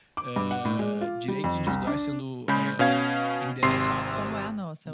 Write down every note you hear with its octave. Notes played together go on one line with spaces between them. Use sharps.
D6
G2
F#5
A2
G#3
F4
G3
F2
C2
D4
C#3 G#3 B5 G6
B2 C#4 F5 G#6
G#1 C3 C6 C7